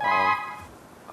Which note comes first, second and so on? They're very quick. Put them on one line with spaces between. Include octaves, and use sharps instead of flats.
G#5 B5 C6 D#6